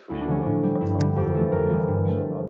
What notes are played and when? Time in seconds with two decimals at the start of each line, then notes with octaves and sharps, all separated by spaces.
0.10 D2 E4
0.21 D4
0.28 D3 F3 A3 C#4
0.42 A2 D4
0.63 G3
0.81 G2 E4
0.99 D3 G3
1.16 F2 G4
1.34 E3 A3 A4
1.52 F2 A#4
1.70 E3 G3
1.88 G2
2.05 F3 A3